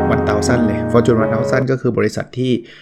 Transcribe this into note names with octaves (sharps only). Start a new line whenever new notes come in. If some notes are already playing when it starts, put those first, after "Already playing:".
Already playing: F2 D#3 G#3 D#4 F#4
A#2 G#3 D#4
C#3 G#3 C#4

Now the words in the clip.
1000 เลย Fortune 1000 ก็คือบริษัทที่